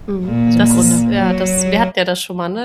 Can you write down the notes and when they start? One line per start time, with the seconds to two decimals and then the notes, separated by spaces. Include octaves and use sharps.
0.24 A#2
1.15 F#3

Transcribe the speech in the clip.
Mhm. Also im das Grunde. Ist, ja, das, wir hatten ja das schon mal, ne?